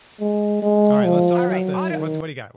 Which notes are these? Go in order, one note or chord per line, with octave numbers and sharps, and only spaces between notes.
G#3
G#3
F3
F#3
D#3